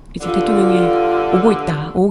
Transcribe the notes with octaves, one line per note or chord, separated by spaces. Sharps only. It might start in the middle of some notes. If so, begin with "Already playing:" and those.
G2 D3 F4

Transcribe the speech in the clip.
이제 대통령이 오고 있다, 오고